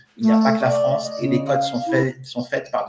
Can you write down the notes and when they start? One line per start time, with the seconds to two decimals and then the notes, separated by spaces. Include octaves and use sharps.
0.22 A3
0.60 D5
1.02 D#5
1.20 C#3
1.47 F5
1.87 E4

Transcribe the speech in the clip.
Il n'y a pas que la France et les cotes sont, faites sont faites par